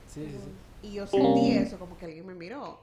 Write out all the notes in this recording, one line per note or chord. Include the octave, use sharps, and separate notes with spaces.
C3 G3 A#3 C#4